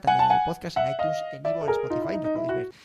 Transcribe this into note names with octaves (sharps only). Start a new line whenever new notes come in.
F#5 G#5
A5
F#5 G#5
E5 F#5
D#5 F5
D5 E5
A4
G#4 A#4
D#4 F4
E4
D#4
D#4
E4
F#4